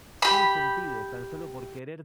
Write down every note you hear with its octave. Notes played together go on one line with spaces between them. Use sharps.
G4 B5